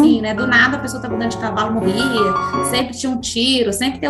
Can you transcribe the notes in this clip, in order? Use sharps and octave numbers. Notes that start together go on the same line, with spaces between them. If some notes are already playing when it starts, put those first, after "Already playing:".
Already playing: A2 G#3
A2 G#3 F6
A2 F#3
C#3 F#3
F6
D6
C#6
C#3 F#3 C#6